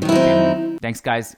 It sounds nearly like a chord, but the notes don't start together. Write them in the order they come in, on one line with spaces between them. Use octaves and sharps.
D#3 F#3 E4 D#4 C4